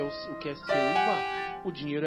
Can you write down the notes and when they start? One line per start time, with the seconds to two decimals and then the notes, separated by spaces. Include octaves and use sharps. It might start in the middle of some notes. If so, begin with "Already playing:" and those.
Already playing: D#5
0.69 G4 D5 E5
0.95 F#5 G#5